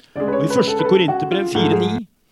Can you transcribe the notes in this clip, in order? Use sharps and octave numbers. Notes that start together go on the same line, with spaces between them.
D2 C#3 G#3 D5
B4
C#5
B4
A4
B4
A4
F#4
F4
G#2 F3 A3 A4
G#4